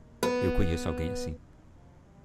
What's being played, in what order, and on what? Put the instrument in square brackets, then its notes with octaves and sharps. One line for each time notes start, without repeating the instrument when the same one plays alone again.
[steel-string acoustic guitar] B3 [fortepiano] B4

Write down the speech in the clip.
Eu conheço alguém assim.